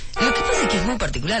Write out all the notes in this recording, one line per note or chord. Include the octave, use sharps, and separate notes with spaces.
G3 A3 G4 A#4 B4 F#5
A#3 C#4 D#4 F#4 A4 A#4